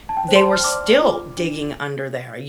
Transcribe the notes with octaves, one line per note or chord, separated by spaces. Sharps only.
A5
G5
C5
C6
A5
F6
D5 D6
F4
D4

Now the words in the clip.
they were still digging under there.